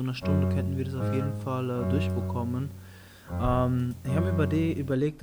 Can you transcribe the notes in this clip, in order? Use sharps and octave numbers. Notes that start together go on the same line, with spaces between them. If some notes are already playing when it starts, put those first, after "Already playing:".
F#2
G#2
F#2
F2
F#2